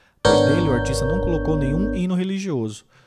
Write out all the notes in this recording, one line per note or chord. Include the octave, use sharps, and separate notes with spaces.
G#1 B3 D4 A#4 C#5 G6